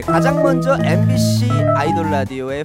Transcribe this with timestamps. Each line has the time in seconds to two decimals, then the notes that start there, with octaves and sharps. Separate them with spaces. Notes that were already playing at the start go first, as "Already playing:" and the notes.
0.08 E3 E5
0.18 D#5
0.27 D5
0.37 D#5
0.43 E3
0.79 A2 D#5
1.14 A2
1.50 D3 E5
1.59 D#5
1.67 E5
1.85 G2 G#5
2.04 A5